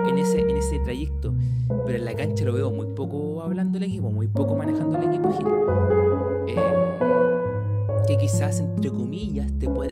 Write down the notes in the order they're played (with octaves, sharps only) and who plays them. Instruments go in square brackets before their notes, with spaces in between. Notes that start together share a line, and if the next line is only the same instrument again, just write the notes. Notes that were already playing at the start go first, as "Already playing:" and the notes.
Already playing: [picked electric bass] F#3 [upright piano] A#4
[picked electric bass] C#2
C#2
B2
[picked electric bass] G#3 [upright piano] B4
[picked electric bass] G#2 [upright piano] A#4
[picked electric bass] C#4
F3
F#3
G#2
[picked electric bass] A#3 [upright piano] C#4
[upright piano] D#4
[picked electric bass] D#3
[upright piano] F4
[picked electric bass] G#3 [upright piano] F#4
[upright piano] G#4
[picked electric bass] F#2 [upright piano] B4
[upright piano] G#4
[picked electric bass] C#4 [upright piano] B4
[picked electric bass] F3 [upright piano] C#5
[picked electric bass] B3 [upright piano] B4
[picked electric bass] G#2
[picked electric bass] G#2 [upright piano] C#5
[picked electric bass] F3
G#3
C#2
[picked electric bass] C#4 [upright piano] B4